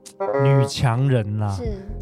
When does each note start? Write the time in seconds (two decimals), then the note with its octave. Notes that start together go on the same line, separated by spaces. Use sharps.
0.21 G3
0.27 G#2
0.33 C#3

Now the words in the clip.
女强人啦，是